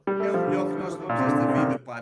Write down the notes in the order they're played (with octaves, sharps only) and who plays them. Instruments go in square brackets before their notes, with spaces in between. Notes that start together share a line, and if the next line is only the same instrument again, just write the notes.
[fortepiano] G3
A3
F3
D3
A#2
C3
D3
A#2
C3
D#3